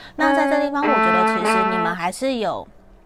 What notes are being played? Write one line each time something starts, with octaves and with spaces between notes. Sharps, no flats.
C#4
A3
A3